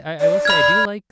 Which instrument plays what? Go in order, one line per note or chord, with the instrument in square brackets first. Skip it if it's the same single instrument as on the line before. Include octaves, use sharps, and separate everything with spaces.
[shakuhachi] D5
[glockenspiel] B5 F6 G#6